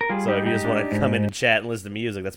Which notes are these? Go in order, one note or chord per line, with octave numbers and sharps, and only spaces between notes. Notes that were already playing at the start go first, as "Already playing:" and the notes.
A#4
G3 F4 G#4
D#4 G4
G#2
D#4 G4
D4
G#2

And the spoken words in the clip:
So if you just want to come in and chat and listen to music, that's